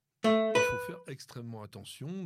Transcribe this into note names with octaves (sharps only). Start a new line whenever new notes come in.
A3
B4